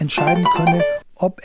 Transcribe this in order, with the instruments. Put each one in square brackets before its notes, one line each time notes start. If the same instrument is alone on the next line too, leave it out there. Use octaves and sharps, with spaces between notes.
[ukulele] F4 A5
G5
A4
B5
F4 A5
G5
A4
D5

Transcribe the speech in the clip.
entscheiden könne, ob